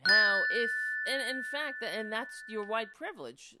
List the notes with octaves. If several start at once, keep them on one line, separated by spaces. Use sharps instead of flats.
F#6 A6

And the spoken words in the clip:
How if and in fact and that's your white privilege.